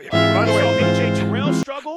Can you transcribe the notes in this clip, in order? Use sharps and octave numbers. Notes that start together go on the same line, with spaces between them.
G#2 E3 G#3 C4 F4 E5
C5
G#2 E3 G#3 C4 F4
E3 G#3 C4 F4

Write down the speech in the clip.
yeah. Uh, we, By the we way, saw AJ Terrell struggle.